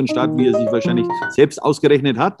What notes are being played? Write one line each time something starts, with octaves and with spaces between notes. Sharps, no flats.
D#4
D#3
G4
D#5
C#5
F3
F4
A#5
F#6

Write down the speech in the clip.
einen Start, wie er sich wahrscheinlich selbst ausgerechnet hat.